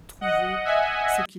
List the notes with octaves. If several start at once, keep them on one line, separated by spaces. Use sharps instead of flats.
D#5 F#5
E5 G#5